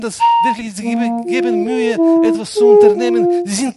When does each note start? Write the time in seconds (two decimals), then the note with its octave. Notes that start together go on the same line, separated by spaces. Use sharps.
0.20 A#5
0.82 A#3
1.25 F4
1.64 A4
1.96 E4
2.56 G#4
2.96 F4